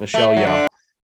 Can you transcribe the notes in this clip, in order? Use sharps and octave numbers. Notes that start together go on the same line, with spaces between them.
A3
F#3
D3